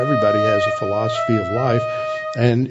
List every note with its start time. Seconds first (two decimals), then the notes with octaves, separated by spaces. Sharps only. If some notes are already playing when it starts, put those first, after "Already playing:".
Already playing: D#5
0.71 D#5
1.15 E5
1.57 D#5